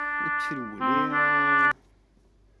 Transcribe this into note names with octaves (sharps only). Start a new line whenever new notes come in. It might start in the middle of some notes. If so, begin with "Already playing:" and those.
Already playing: D4
C4
D4